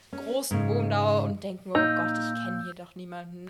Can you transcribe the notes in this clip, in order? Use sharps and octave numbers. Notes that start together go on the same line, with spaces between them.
C#4
G#2 C#3
A#2 D#4 E6 G6